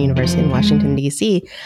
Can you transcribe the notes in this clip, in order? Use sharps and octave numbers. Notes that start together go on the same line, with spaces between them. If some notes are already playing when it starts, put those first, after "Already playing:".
Already playing: F2 C3
D#3
F3
G#3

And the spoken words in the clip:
University in Washington, D.C.,